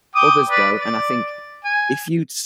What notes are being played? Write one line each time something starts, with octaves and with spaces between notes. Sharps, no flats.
G5 D6 D#6
B4 D5
D5
G#5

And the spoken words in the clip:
Others don't. And I think if you